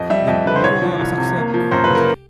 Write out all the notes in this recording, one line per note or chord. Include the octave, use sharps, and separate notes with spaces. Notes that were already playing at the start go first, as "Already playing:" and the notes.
Already playing: F2 D#5
G3 E5
F2 D#5
D3 B4
C5
C2 C#5
F3
C2
C3
A#3
F3
F#2 C5
B4
C#3
A#4